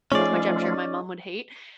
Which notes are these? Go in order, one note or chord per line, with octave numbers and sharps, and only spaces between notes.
F3 A3 C#4 D#4 F4 G#4 C#5 D5